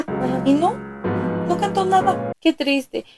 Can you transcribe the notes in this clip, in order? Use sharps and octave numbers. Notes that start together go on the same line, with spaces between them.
C#2 C#3 F#3
G#1 G#2 F3 B3 F#4
A#2 G#3 C#4 F4 B4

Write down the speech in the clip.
ajá. Y no, no cantó nada. Qué triste.